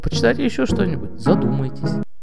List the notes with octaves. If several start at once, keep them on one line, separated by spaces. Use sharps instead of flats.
F#2 D#3 A#3
E2 B2 F#3 A#3
E2 C#3 G#3 C#4 E4
C#3 E3 G#3